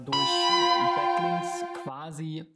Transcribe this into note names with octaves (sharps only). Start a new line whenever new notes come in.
F4 F5 G5 B5